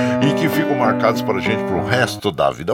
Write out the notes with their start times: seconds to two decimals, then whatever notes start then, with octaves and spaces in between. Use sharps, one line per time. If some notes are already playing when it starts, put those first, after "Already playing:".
Already playing: B2 D#5
0.22 G3
0.53 D4
0.84 B2
1.15 B2
1.46 G3
1.77 G#2